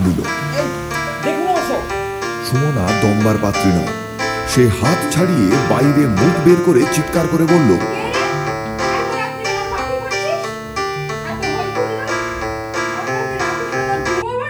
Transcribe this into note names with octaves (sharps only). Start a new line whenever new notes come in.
A#3 E4
F3
A#3 E4
G3
A#3 F4
G3
A#3 F4
A#3
D4 G4 D5 F5
A#3
D4 G4 D5 F5
A3
C4 E4 A4
A3
C4 E4 A4
A#2
G3 A#3 F4 A4
A#2
G3 A#3 F4 A4
F3
C4 E4
F3
C4 E4
A2
F3 C4 E4 G4
A2
F3 C4 E4 G4
C4
G4 A#4 D5
C4
G4 A#4 D5
A3
D4 G4
A3
D4 G4
A2
F3 A#3 E4
A2
F3 A#3 E4
C3
F3 A#3 E4
C3
F3 A#3 E4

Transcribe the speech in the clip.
দিল। সুমনা দম্বার পাত্রী নয়। সে হাত ছাড়িয়ে বাইরে মুখ বের করে চিৎকার করে বলল কে রে? এত রাত্রিবেলা পার্টি করছিস? এত হই হুল্লোড় আমরা কি রাত্রিবেলা ঘুমাবো